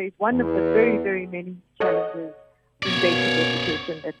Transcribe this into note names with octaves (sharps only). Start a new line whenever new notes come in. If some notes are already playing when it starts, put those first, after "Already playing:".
E2
A4 C#5 D#5 F#5
B2 A#3 C#4 C#5 D5